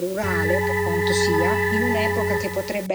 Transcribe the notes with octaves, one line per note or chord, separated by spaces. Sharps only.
F#2 G#4 A5 B5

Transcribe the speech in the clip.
rurale per quanto sia, in un'epoca che potrebbe